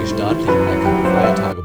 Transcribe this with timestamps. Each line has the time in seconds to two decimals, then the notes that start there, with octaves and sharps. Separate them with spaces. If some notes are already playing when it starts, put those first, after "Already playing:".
Already playing: A2 G3 C5
0.10 A2
0.29 E3
0.47 F#2 B4
0.67 F#2
0.85 F#3 G4
1.05 F#3 C5
1.16 F#5
1.23 G3 E5